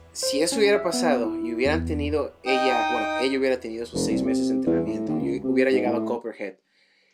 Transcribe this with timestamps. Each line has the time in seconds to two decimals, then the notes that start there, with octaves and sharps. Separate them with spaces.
0.23 C5
0.52 C#4
0.75 E5
0.94 B3
1.24 E4
1.65 E2
2.46 D#4 G5 D#6
3.94 F1
4.10 C2
4.25 C3
4.66 E2
4.86 A2
5.08 D#2
5.20 C#2
5.43 C3
5.72 G#2
5.86 A2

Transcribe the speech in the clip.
si eso hubiera pasado y hubieran tenido ella, bueno, ella hubiera tenido sus seis meses de entrenamiento, yo hubiera llegado a Copperhead